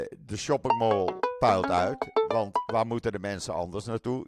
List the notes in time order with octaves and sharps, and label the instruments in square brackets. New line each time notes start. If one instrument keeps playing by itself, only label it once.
[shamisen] A#5
C#5
F#3
B4
A#3
C#4
C4
F#5
A4
D5
B5
B4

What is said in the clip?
de shoppingmall puilt uit. Want waar moeten de mensen anders naartoe?